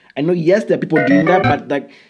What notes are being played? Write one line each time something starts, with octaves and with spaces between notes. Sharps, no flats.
B4 D#5 F5
F#3 E5 A#6
G4 D5 F#5
A#2 B3 C5 F#5 G5 E6